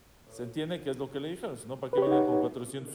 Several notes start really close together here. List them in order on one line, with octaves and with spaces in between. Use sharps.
B4 G4 C#5 D#4 F#5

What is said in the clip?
Se entiende que es lo que le dijeron, si no, ¿para qué viene con 400